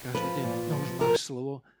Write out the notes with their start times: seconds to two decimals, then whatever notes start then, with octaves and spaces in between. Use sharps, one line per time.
0.15 F3 B4
0.44 A#2
0.72 F3
1.00 F3 A#4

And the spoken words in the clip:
každý deň, no už máš slovo?